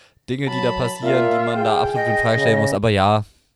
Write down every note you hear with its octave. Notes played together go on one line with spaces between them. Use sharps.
F#3 A5 B5
A#2 F4 E5
G#4 G5
D#5
C#3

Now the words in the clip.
Dinge, die da passieren, die man da absolut in Frage stellen muss. Aber ja,